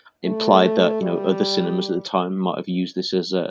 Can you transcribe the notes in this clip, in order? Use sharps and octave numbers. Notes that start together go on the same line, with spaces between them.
A3
G3